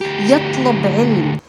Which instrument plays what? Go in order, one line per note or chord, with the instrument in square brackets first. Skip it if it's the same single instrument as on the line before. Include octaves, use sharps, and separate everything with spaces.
[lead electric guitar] D2 G4